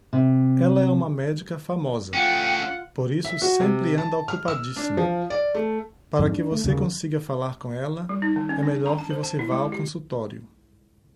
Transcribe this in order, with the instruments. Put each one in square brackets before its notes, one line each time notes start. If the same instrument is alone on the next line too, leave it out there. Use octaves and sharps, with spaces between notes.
[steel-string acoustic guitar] C3
[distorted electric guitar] A3 C#4 [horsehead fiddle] F4 F#5 [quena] G5
[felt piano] E5
F#4
C3
A5
F6
E6
D4
F3
D5
A3
[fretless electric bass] F2 G#2
D4
A3
D#2 C#3 A#3
[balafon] G3
D#4
D#3
C#4
D4
A#5
A5
C5
A5
E4
G#3
G4